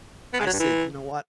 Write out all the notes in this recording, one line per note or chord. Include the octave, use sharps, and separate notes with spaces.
B3
G#3
F#3
G2
E3